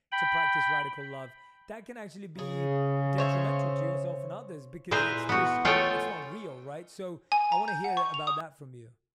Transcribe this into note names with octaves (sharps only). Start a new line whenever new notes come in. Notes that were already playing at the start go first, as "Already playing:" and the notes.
G5 B5
C#3 G#4
C5 C#5 E5
A#2 E4 G#4 B4 C5 A#5
B3 F#4
A3 F4 G#4 A4 C#5 G5
G#5
A#5
G6
F#5
C#6
F7
D#6